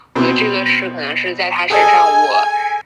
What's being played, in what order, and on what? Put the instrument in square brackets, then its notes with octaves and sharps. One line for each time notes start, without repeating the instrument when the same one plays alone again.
[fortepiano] B2 C4
[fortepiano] G#4 A4 D#5 [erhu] G#5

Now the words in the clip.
我觉得这个是可能是在他身上，我